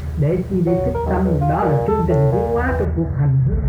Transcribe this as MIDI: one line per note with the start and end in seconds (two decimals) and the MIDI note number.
0.66 0.89 54
0.94 1.01 70
1.06 1.18 39
1.24 1.36 37
1.41 1.55 65
1.61 1.85 46
1.88 2.02 69
2.09 2.30 45
2.32 2.58 46
2.67 2.81 52